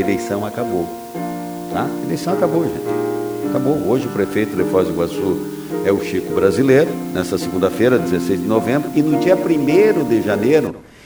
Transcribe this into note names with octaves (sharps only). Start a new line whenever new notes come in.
A#3 F4 C5
A#3 F4 C5
F3 A#3 D4 F4
F3 A#3 D4 F4
A#2 G#3 D#4 G4
A#2 G#3 D#4 G4
D3 G3 D4
D3 G3 D4
D#3 G3 D4 G#4
D#3 G3 D4 G#4
F3 G#3 D#4 A#4
F3 G#3 D#4 A#4
D3 F3 C4
D3 F3 C4
C3 F3 C4 F4
C3 F3 C4 F4
D#3 A#3 D4 F4 A#4
D#3 A#3 D4 F4 A#4
D#3 A#3 D4 G#4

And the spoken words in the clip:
eleição acabou. Tá? A eleição acabou, gente. Acabou. Hoje o prefeito de Foz do Iguaçu é o Chico Brasileiro, nessa segunda-feira, 16 de novembro, e no dia 1 de janeiro,